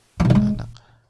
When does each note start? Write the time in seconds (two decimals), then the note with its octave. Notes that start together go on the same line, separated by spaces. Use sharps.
0.20 E3
0.25 C3
0.30 E3
0.35 G#3